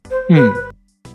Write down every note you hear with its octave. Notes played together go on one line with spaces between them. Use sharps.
C5
B4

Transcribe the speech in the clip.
うん。